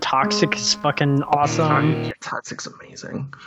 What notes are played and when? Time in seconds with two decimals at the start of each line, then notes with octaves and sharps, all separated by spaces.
0.23 G#3
1.43 A#2 D#3